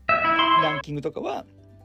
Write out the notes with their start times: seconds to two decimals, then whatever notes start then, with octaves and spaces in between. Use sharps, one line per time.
0.09 E5
0.25 E4
0.39 C6
0.59 C#5